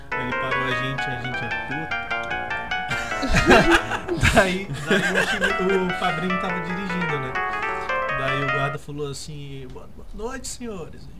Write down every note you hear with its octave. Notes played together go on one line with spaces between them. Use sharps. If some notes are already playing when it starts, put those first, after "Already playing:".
Already playing: C#3
D#2 A4 B4
C#3 A#4 C5
D#2 B4 C#5
D#2 C#5 D#5
D#2
F#5 G#5
D#2
F#5
E3 G5
G#5
A#2 G5 A5
A#2 F#5 G#5
A#3 F5 G5
A#2 F5 G5
A#1 F#5 G#5
A#3 G5 A5
A#3 F#5 G#5
A#2 F5 G5
G#2 E5 F#5
A3
D#5 F5
A3
G5
E5 F#5
G#2
E3
G#2
A3
E3
A#3
A#3
F#2
F#2
A#3 E5 F#5
F#2 F5 G5
F#2 E5 F#5
F#5
C#3 D#5 F5
A3 D5 E5
A#4
A2 A4 B4
D4 G#4 A#4
A2 A4 B4
A#4
A3 G4 A4
F#3
F#4 G#4
A2 G#4
G4 A4
F#3
A#3 C5 D5
E5
F#3 C#5 D#5
F#3 D5 E5
E5
D2 D#5 F5